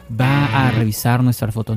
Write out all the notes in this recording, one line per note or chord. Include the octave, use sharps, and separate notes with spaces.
A2
A#2
A2
A2